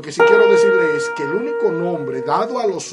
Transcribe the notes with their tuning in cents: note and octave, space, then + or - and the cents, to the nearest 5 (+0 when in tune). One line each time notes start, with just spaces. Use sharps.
A#4 +5